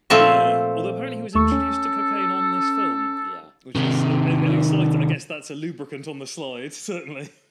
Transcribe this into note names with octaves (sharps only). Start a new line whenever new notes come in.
A#2 F3 A3 C4 A4 E5
D#2 A3 A4 C#6
C#4
C3 D#3